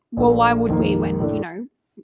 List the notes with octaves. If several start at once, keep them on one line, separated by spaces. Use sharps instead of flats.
A#1 A#2 A3 D4
F2 D#3 A#3
A2 A3 D4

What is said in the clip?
Well why would we when you know